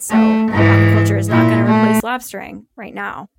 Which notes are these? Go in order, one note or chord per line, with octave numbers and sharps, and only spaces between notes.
A3
G#2 E3
A#2 E4
A3